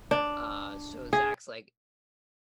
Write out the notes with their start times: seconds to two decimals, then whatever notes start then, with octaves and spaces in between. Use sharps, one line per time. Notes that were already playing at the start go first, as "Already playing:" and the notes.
0.11 D4
1.13 G#4